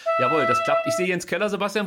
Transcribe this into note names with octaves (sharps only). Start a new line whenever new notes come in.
E5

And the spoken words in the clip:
Jawohl, das klappt. Ich sehe Jens Keller, Sebastian.